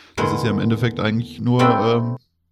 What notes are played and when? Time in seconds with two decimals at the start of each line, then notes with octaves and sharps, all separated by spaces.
0.17 E2 D3 G#3 A#3 B3 C6
1.59 A3 C4 D4 D#4 B4 G5